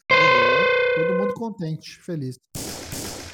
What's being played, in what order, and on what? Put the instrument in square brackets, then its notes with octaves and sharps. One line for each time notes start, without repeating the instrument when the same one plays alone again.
[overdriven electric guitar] B4 C5